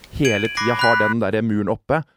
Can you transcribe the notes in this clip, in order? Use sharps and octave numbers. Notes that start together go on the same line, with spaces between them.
G#6 D7 D#7 F#7
B5 D6 F#6 A#6 C7
B5 F#6 B6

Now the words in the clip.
hele tida, har den der muren oppe.